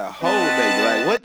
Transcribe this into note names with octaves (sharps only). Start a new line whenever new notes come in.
F#2 C4 F#4 B4 D#5 A5